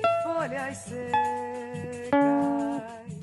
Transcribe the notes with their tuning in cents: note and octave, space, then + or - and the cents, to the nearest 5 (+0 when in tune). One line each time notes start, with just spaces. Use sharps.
E5 +40
A5 -45
C#4 +35